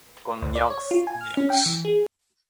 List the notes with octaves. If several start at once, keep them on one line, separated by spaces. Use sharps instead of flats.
D2
D5
C#5
F4
G#5
F6
C#4
G5
E3
G#4